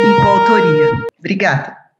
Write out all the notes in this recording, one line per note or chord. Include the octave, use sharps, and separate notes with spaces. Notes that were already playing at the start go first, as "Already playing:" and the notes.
Already playing: A#4